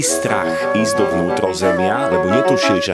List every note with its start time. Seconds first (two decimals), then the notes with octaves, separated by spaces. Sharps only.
0.02 B4
0.09 E2 C#5
0.25 B2 G3
0.43 E2
0.60 B2 G3
0.76 E2
0.93 B2 G3
1.11 E2
1.27 B2 G3
1.44 F#3
1.60 C#4 E4 D5
1.77 F#3 C#5
1.94 C#4 E4
2.11 F#3
2.28 C#4 E4
2.45 F#3
2.62 C#4 E4